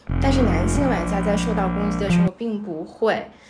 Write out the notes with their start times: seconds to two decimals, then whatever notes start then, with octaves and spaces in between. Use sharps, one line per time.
0.09 F1
0.75 A#1
2.10 F3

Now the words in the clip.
但是男性玩家在受到攻击的时候并不会，